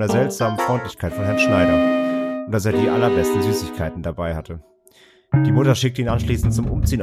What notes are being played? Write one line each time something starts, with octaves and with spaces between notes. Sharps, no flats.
G3 A3 A#3
F4 G6
C4 F4 A4 A#4 C#5 B5
C4 D#5
B3 D#4 G4 G#4
C#3 D#4
D#2 G#2
D#2 A2
E1 A1
D#2 G#2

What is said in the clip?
der seltsamen Freundlichkeit von Herrn Schneider und dass er die allerbesten Süßigkeiten dabei hatte. Die Mutter schickte ihn anschließend zum Umziehen